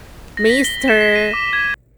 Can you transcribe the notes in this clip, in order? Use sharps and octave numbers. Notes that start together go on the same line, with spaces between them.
A#6
B6
G7
E7
B6
D#7
D6
G#6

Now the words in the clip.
Mister